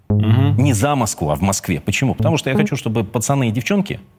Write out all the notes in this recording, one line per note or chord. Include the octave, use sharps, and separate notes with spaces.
G#2
A2
G#3